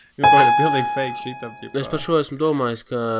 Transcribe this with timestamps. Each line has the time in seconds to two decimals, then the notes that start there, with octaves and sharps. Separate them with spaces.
0.24 G#5